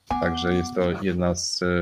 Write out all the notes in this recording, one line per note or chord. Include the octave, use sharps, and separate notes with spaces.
B3 F#5 G#5 D6